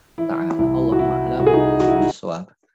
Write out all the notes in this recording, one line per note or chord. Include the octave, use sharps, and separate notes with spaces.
E3 E4
C2 E4
F#4
C3 E4
C2 F#4
G#4
D#4 F#4
E3 F#4
E4
D#4